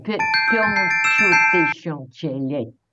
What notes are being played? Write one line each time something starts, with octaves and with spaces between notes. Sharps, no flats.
A5 A6 D7
G6 C7
E6 G6
A6
A5 G6 C7
A6 D7
E6 G6 C7 E7
A6 D7
A5 G6 C7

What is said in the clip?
pięciotysięcioletniej,